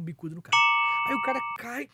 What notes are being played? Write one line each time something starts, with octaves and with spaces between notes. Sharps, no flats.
A#5 D6 C#7 E7 F#7